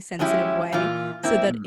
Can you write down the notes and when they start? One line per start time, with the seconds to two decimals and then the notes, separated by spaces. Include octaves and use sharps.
0.19 F#3 G#3 C#4 D4 E4 G4
0.72 A#2 E3 F4
1.23 A#3 C4 E4